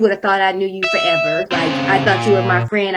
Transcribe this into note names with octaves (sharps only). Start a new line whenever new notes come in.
E5
C#3 C4
A#2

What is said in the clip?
would have thought I knew you forever. Like, I thought you were my friend.